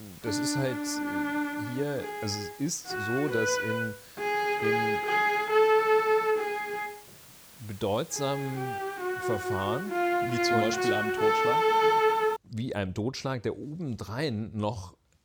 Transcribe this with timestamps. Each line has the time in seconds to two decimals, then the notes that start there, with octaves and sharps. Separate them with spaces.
0.24 D4
0.67 D4
1.99 G#4
2.87 F#4
3.31 B4
4.18 G#4
4.62 G#4
5.06 G#4
5.50 A4
6.38 G#4
8.13 G#4
8.57 G4
9.01 F#4
9.89 F4
10.32 F4
10.76 F#4
11.20 A4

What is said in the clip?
das ist halt äh, hier, also es ist so, dass in, in bedeutsamen Verfahren. Wie zum Beispiel einem Totschlag? Wie einem Totschlag, der obendrein noch